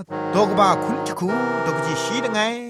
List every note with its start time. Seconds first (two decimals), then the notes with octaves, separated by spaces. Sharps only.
0.10 G#2 D#3 F#3
1.28 C3 E3 A#4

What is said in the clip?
ดอกบาคุณทคูดอกจีชีดไง